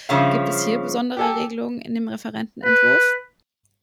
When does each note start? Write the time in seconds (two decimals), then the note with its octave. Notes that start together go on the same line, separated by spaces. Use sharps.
0.09 G2 C#3 F3 E5 F5
1.17 G4 A4 G#5
2.65 B4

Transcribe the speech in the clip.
Gibt es hier besondere Regelungen in dem Referentenentwurf?